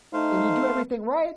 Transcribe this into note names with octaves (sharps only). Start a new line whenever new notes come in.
A3 D#4 C5 F5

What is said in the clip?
and you do everything right.